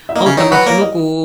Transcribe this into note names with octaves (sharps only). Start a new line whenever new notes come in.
E5
A#3 D#5
C#3 C#4
D#3 D#4 C#5
F#3 F#4 B4
A#3 A#4 C#5
D#5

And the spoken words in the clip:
automaksu lugu